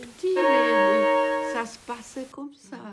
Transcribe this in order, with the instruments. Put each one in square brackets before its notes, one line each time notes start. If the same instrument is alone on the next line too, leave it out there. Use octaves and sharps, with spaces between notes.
[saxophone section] D#4 A#4 C#5